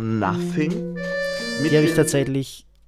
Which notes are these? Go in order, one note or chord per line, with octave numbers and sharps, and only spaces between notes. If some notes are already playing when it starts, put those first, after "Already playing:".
F3 F4
B4
C#5 D5
A#3 A#4
D#4 F4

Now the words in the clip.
Nothing. Mit Die habe ich tatsächlich,